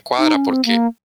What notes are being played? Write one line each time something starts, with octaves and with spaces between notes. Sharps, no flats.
D#4
C#4
C4
A#3